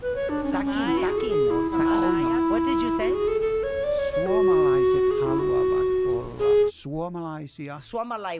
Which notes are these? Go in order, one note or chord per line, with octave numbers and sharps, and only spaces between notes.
B4
C#5
D4
C#4
C#4
C#4
C#4
E4
F#4
G#4
A4
G#4
E4
E4
F#4
G#4
A4
A4
C#5
D5
C#5
C#5
F#4
G#4
E4
F#4
G#4